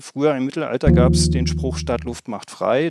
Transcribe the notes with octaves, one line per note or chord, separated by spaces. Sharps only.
D#2 F3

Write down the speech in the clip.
Früher im Mittelalter gab es den Spruch Stadtluft macht frei.